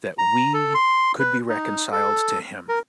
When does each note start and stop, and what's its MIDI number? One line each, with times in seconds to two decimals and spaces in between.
0.18 0.53 82
0.54 0.73 69
0.74 1.12 84
1.19 1.37 71
1.49 1.89 63
1.92 2.38 69
2.69 2.79 70